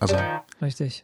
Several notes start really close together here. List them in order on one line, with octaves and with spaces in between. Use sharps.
G3 F3 D#3